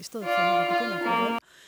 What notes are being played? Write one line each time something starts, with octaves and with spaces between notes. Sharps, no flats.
F4 D5
F4
A#3